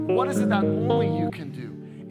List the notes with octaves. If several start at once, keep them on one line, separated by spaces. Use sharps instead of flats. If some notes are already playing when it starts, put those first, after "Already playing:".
Already playing: D#4
F#3
G#2
D#3
A#3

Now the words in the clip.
What is it that only you can do?